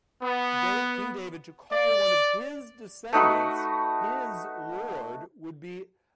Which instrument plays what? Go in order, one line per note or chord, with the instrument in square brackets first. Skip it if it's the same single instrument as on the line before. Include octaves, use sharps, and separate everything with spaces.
[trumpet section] B3
D5
[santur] A3 D#4 F#4 B4